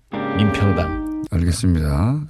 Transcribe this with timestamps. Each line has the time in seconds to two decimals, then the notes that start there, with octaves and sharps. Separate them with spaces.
0.13 G#2 C#3 A#3 D4 G4
0.89 D#4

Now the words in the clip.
민평당, 알겠습니다.